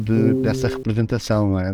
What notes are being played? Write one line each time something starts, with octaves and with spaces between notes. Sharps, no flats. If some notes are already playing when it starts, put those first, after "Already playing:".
C3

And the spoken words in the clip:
de, dessa representação, é?